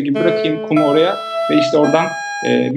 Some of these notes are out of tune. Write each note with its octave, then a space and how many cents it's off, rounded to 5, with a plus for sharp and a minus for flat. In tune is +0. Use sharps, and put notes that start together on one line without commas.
A3 -20
E5 +15
G#5 -30